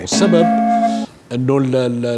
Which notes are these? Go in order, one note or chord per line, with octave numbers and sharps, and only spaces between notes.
A3 C#4
F5